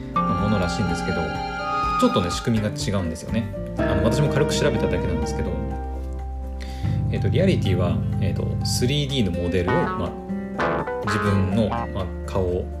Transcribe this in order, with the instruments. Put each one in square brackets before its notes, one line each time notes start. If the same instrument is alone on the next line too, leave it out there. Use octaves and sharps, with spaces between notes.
[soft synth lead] F3 [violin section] G#4 G5 F6 [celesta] D6
[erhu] D#6
[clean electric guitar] D2 G#2 [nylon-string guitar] D#4 E4 E5 [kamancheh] A#4
[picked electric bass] G2 A#2 D3 G3
[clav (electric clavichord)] B2 F#4
F#3
D2 E3 F3 A3 B3
B4 F#5
G#3 A3
A#2 G5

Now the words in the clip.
まあ、ものらしいんですけどちょっとね仕組みが違うんですよね。あの私も軽く調べただけなんですけど、えーと、リアリティは、えー、と 3D のモデルを、まあ、自分の、まあ、顔を